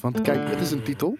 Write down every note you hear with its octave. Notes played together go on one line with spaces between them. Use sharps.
A3
F3
D3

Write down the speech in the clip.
Want kijk, het is een titel.